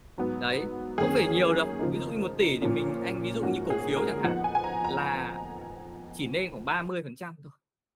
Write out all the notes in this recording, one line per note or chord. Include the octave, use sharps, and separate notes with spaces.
G#2 F#3 B3
F#2 D#3 A#3 C#4 G#4
C#3 F3 A#3 D#4
A#2 F3 A#3 C#4
G#2 F3 A#3 C#4 F#4
G#4
A#4
F2 F3 B3 D#4 F#5
G#5
G#5
A#5
A#5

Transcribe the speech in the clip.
Đấy không phải nhiều được ví dụ như một tỷ thì mình anh ví dụ như cổ phiếu chẳng hạn là chỉ nên khoảng 30 phần trăm thôi